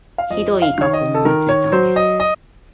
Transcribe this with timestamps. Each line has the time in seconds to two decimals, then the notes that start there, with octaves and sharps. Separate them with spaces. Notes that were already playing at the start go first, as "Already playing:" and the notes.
0.18 F5
0.30 F2 D#5
0.62 F5
0.78 D#3 C#5
0.93 D#5
1.14 A4
1.25 D#3 A#4
1.49 C#5
1.72 F#3 C5
1.96 D#5
2.20 D#5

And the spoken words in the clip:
ひどい威嚇を思いついたんです。